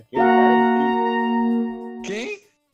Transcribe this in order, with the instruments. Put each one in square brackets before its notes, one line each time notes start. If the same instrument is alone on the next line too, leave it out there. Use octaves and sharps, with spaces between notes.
[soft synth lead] A#3 [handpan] F#4 F5 F#5 [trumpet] A#5